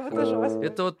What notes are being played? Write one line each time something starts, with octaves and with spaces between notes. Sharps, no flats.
A2 A#4 G5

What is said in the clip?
бы тоже вас. Это вот